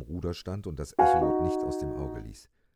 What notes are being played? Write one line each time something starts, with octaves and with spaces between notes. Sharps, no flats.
F#4 B4 F5 F#5 G#5
D#4 F#4